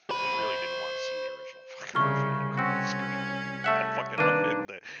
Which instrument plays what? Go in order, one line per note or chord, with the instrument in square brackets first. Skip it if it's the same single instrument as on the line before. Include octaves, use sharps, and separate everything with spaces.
[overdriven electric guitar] C5 B5
[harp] C2 [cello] C#3 [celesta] C#6 F6
[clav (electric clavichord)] C4 F#4 [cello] C#4
[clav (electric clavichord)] A3 E5 F#5
[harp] D#3 C4 [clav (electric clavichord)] A#3 D4 [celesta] B4 D6 D#7